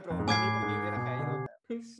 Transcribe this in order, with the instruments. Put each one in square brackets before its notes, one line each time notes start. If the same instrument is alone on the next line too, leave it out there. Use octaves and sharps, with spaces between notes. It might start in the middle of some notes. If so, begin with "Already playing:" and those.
[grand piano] F2
G#2
[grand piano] A2 [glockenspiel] G#5 D6 G#6 C7
[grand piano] G#2
B2
D3
C3